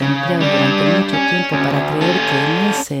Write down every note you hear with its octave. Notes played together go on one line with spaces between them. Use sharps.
C#3
G3 D4
C#4
D2
C#4 A4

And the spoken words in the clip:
empleados durante mucho tiempo para creer que en ese